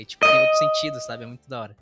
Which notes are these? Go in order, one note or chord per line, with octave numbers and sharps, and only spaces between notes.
D#5